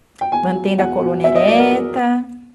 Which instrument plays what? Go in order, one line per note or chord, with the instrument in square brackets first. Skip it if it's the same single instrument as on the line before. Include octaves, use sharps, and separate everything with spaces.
[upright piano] G5
E2 G#5
F#3
E2 F#5
B2
E2 E5
D#5
F#3 D5
A#4
E2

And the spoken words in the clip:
mantendo a coluna ereta,